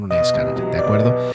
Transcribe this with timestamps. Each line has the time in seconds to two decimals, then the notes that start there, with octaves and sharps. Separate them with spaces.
0.11 B2 D#5
0.34 C2
0.56 F#3
0.78 B3 D5
1.02 B2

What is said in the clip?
un escáner, ¿de acuerdo?